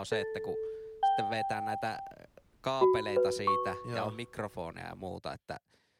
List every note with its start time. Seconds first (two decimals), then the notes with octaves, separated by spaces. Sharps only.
0.12 A4
1.03 G5
2.81 F#4
3.17 B4
3.47 C#6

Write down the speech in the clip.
on se, että kun sitten vetää näitä kaapeleita siitä Joo. ja on mikrofonia ja muuta, että